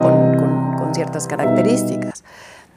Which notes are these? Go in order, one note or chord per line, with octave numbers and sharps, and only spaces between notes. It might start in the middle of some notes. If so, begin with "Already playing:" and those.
Already playing: C2 C3 E3 D#5
B2 G3 B3 D#4 E5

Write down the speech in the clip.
con, ciertas características.